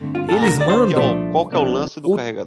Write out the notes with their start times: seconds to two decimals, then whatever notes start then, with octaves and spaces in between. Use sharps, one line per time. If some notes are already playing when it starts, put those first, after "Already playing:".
Already playing: G2 D3 A3 C4
0.15 F4
0.29 A4
0.42 D2 D3 A3 A#4
0.61 D5
0.70 C5
0.97 C2 A#2 F3 A3 D4
1.52 C2 C3 F3 A#3 D4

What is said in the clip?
Eles ah, mandam. Que é o, qual que é o lance do o carregador?